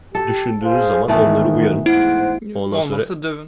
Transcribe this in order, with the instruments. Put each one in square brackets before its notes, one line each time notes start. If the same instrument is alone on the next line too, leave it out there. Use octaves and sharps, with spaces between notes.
[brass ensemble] G4 [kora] A4
[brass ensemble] G#4 C5 F5
[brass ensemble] G#2 D#3 [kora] E3 A3 B3
[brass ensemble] G#2 C5 F#5 [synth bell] E4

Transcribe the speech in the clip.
düşündüğünüz zaman onları uyarın. Ondan sonra- Olmasa dövün.